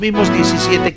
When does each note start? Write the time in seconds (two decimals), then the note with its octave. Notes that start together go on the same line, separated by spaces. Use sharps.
0.13 A2 F#3 B3 E4
0.58 F#4